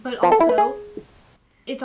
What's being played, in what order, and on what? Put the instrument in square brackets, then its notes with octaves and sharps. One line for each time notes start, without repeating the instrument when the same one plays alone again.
[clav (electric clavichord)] F3
A4
E4
B4
G#4